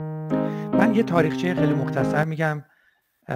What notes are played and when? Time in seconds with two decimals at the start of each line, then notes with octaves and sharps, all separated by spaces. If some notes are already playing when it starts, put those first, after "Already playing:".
Already playing: D#3
0.30 G#3 C4 D#4
0.72 C3 C4 D#4
1.16 C3
1.57 D#3 D4
1.99 G#3 C4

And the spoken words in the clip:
من یه تاریخچه خیلی مختصر میگم